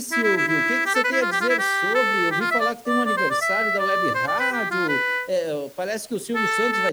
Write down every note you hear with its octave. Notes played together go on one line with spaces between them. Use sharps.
E4
E4
E4
E4
G4
A4
B4
E4
F4
G4
F4
E4
G4
A4
G4
F4
E5
D5
D5
D5
C5
D5
E5
D5
C5
D5
B4
G4
F4
B4
A4
A4